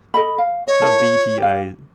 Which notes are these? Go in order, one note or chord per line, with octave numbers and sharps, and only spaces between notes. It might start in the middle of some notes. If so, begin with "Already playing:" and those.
A4 D#5 B5
F5
C#5 D#5
E4 A#4 A5
F4
G4 F5